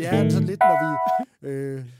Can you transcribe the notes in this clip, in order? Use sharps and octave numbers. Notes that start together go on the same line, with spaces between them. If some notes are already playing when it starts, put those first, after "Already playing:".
A2 D#3 A3
E5 F#5 B5